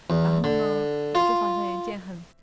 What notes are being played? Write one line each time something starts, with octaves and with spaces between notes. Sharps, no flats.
E2
D3
F4